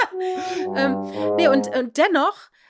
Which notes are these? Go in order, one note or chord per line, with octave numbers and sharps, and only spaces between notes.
F#4
G2
G#2